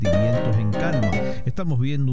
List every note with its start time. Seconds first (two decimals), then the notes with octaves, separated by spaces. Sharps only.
0.05 D5
0.12 E2 D#5
0.33 C3 D#3 G3
0.53 E2
0.73 C3 D#3 G3
0.92 E2 D#5
1.03 E5
1.12 C3 D#3 G3 F#5